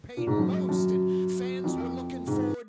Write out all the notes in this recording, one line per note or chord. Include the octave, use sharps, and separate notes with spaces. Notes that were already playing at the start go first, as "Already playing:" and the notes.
A#2
G#2
F#2
F#2
F2
G#2